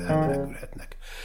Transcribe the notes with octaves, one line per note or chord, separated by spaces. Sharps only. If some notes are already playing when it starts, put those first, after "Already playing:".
Already playing: F2
D#3 D#4
C#3 C#4